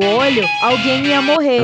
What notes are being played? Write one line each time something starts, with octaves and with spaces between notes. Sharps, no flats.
E3
D#3 B4
G#5
C3 F5
G3 G4